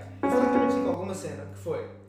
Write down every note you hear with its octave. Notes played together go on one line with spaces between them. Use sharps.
C#4
B3
C#4
C#4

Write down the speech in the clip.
Eu falei com a minha psicóloga uma cena que foi.